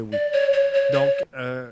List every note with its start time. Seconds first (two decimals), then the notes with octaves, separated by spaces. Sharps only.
0.12 D5
0.33 C#5
0.53 C#5
0.73 C#5
0.93 C#5